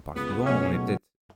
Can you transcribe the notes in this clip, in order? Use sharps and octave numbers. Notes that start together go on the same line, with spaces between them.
C#2 B3
B2 F#3 A3 C#4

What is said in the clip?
parle souvent. On est peut-être